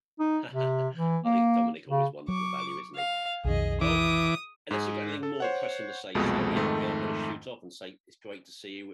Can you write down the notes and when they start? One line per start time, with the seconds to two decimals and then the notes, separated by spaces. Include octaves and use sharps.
0.19 D#4
0.53 C3
0.94 E3
1.24 A#3
1.89 C#3
2.28 F#3 C#6 D6
2.96 F5
3.45 B1 F2 D#3 G#4 D#5
3.81 E3 D6 D#6
4.71 G#2 G#4
5.23 A4
5.40 C5 C#5 F#5
6.15 C2 F2 B2 F3 G#3 A3
6.56 F2 G#2 D#3 A3